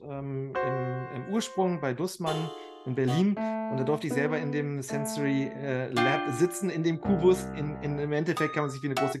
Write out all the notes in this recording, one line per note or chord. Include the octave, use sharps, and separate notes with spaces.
F#4 C5
D#4 F4 F#4 G#4 A4
B3 D#4 F#4 B4 D#5
A3
B3
A3
D4 F4 G5
C2
D#6
F#4 E5